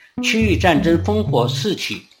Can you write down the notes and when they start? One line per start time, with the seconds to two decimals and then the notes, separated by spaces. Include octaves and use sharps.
0.18 B3
0.41 E2 G#2
0.75 C2 F3 G#3 C#4
0.94 F#2
1.26 A#2 C#3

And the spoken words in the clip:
区域战争烽火四起，